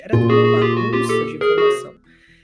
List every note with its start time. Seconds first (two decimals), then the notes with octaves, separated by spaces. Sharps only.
0.13 A#2 F4
0.29 F#4 G#4
0.45 F#4 G#4
0.57 G#4
0.62 F4 G4
0.77 F#4
0.93 F4 G4
1.09 G4 A4
1.41 G#4 A#4
1.57 F#4 G#4